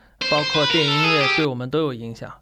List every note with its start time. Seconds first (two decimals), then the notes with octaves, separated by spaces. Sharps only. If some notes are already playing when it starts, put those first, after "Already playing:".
0.22 C5
0.38 C5
0.54 B4
0.71 A#4
0.88 A4
1.04 G#4
1.21 G4